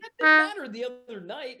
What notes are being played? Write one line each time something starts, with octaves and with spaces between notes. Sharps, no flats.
D#4